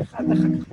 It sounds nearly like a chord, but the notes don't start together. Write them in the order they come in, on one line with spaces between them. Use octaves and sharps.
B3 D#4 E3 F#3